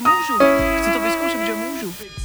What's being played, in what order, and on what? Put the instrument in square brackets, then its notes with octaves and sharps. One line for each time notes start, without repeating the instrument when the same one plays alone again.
[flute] A#5 [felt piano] D#6
[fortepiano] C#4 [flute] E4